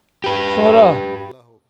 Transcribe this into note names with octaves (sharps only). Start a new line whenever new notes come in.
G4 B4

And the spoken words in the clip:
Sonra